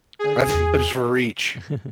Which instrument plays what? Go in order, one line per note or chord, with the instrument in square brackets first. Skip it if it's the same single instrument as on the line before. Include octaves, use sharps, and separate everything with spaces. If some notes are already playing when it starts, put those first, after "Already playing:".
[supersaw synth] G#4
[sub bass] E2